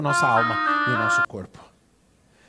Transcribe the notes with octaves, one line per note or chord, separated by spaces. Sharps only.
F4
D#4
D4
F4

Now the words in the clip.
nossa alma e o nosso corpo.